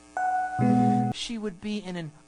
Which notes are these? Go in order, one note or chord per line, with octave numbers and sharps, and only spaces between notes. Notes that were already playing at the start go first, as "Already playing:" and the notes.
F#5
B2 G#3 B3